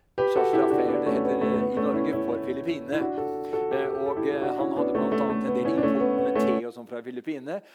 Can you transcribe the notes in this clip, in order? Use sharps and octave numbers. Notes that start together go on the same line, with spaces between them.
G4 B4
F#4 A4
E4 G4
D4 F#4
B3 D4
A3 C#4
B3
A3
A3
B3
A3 C#4
C#4 E4
C#4 E4
E4
D4 F#4
F#4 A4
F#4 A4
G4
A4
G4
A4
E4 G4
D4 F#4
C#4 E4
B3 D4
A3 C#4
A3
A3
B3
C#4 E4
D4
A3 C#4
B3
B3
A3 C#4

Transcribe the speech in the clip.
d'affaires, det heter i Norge, for Filippinene. Og Han hadde bl.a. en del import med te og sånn fra Filippinene.